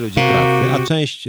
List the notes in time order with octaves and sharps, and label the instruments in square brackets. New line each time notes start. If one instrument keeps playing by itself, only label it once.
[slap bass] C3 [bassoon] A#3 [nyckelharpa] F#4 G4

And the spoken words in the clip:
ludzi pracy, a część